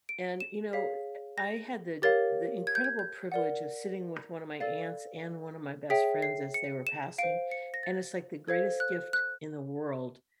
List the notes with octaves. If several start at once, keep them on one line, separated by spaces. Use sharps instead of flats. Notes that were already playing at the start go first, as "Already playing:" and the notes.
D7
E7
G#4 C#5 F5 B6
A#6
G4 A#4 C#5 F5 A6
G#6
G6
G#6
G6
A#4 D5 F#5
A4 D5 F5 A6
G#4 C#5 E5 G5 B6
C7
C#7
E7
C5 F5 D7
C#7
A#6
A6
A4 C5 F5 G#6
F#6
F#6